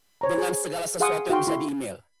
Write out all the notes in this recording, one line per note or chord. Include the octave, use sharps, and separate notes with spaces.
C5 C#5 A#5
G#4
G#4 F5 F#5 C6 D#6
F#4 F5 G5 C6
E4 C6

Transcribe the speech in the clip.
dengan segala sesuatu yang bisa di email.